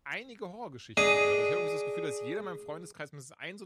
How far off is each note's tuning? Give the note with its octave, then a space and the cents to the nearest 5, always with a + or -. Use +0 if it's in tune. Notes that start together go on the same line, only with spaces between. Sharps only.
D4 +0 G#4 +0 D#5 +5